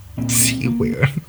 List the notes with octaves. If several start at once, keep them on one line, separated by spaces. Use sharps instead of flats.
C2 A#2 C4
C4
A#3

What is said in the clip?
Sí, weón.